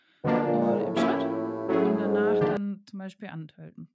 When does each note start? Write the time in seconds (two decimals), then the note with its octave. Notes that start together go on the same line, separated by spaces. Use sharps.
0.24 B2 D3 F3 A#3 D4
0.42 A#2
0.61 A#2
0.72 G#2
0.79 A2
0.96 F3 A#3 C#4 E4 G4
1.68 A2 F#3 A3 C#4 E4 G#4
2.05 G#2
2.41 D3 F3 A#3 D4 G4